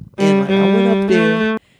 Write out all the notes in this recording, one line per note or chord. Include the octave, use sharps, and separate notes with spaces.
G3
G3
A3